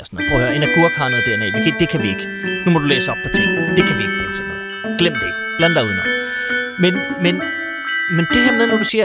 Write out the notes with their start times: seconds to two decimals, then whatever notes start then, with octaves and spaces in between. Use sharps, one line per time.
0.18 D4 G6 B6 D7 G7
0.34 E4
0.49 D4
0.64 B3 G6 B6 D7 G7
1.08 G6 B6 D7 G7
1.54 A3 G6 B6 D7 G7
1.99 G3 A6 E7 G7
2.43 F#3 A6 E7 G7
2.89 F#3 A6 E7 G7
3.34 G3 A6 E7 G7
3.46 F#3
3.57 E3
3.68 F#3
3.79 G3 E6 G6 C#7 F#7
4.24 E6 G6 C#7 F#7
4.70 E6 G6 C#7 F#7
4.84 A3
4.99 A3
5.15 E6 G6 C#7 F#7
5.59 F#6 A6 C#7 G7
6.05 B3 F#6 A6 C#7 G7
6.49 B3 F#6 A6 C#7 G7
6.94 C#4 F#6 A6 C#7 G7
7.10 C#4
7.25 D4
7.39 E4 E6 G6 B6 F#7
7.85 E6 G6 B6 F#7
8.30 D4 E6 G6 B6 F#7
8.45 C#4
8.69 A3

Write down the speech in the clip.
og sådan noget. Prøv at høre, en agurk har noget DNA. Vi kan, det kan vi ikke. Nu må du læse op på ting. Det kan vi ikke bruge til noget. Glem det. Bland dig udenom. Men, men men det her med, når du siger,